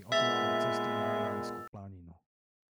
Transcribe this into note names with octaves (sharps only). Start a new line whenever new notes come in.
A#2 G#3 B3 E5 E6 A6 F7